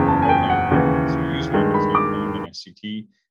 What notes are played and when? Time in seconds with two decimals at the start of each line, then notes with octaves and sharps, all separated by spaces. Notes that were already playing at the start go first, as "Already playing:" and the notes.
Already playing: F#1 E2 C#3 G5
0.08 A5
0.22 G#5
0.29 G5
0.50 F#5
0.71 D#2 C#3 E3
1.53 G2 D#3 G#3
1.74 B5
1.95 D6